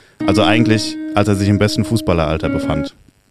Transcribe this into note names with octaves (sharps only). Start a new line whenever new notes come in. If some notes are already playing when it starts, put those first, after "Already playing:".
D#4
D#4
C#4
C#4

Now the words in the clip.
also eigentlich als er sich im besten Fußballeralter befand.